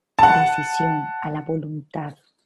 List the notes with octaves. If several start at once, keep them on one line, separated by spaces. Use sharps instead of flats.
F#5 A5